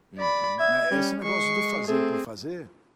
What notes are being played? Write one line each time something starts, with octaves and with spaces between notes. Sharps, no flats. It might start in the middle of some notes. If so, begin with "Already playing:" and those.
D5 B5
E5 G#6
G3 C#4
G#3 C#6 C7
A3 C4 G#4